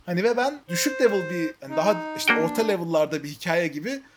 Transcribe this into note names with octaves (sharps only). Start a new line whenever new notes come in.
C5
D#4
A#3 D4 F#4 G5